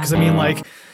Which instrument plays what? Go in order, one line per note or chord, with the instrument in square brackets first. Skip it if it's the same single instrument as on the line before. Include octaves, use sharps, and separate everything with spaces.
[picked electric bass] G2 [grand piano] C3 D#3 G#3 D#4 A#4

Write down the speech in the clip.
Because I mean, like,